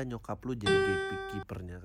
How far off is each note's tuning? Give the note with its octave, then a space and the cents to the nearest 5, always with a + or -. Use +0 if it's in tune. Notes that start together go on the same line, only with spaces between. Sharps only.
G4 -20